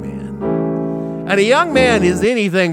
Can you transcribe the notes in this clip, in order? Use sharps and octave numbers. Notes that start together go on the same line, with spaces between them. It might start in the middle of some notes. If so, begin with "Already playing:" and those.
Already playing: C#2 C#3 G3 A#3
E3 A3 C#4 E4 G4
E2 D3 F3 A3